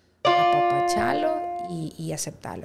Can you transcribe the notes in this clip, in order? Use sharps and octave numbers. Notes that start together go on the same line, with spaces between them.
F4 D5